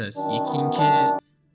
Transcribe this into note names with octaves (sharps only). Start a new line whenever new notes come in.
F#2 D#3 D4
B3
D4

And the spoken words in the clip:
هست. یکی اینکه